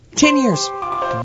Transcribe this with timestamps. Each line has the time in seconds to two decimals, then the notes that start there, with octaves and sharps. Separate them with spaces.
0.23 C5 C6
0.53 G4
0.82 F4 D6
0.92 D6
1.02 C5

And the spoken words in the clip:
Ten years.